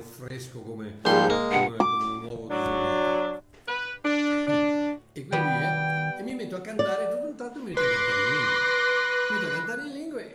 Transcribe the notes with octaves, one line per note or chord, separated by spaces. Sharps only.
A#1 G#2 F3 G3 C6 G6
G#3 A#3
G2 F#5
D6
F#3 D4
B4
D4
D4
D#3 G3 B3 G5
D5
B4 C6 D6 F#6 A#6